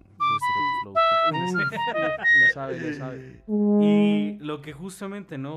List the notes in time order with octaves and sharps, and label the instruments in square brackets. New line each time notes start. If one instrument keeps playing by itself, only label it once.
[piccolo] D6
B5
E5
A#5
F6
A#5
D#5
A#6
[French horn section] G#3